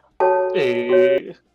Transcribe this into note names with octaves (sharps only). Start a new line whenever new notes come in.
F#4 A4 C#5 A5
F#4 C#5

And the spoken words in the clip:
eh,